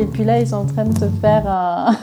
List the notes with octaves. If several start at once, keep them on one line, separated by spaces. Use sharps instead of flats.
D#1 D#2 G#3 C#4
C3
C#3
G2 D#3 F3 A3
A#2 D#3 F#3 A3
B1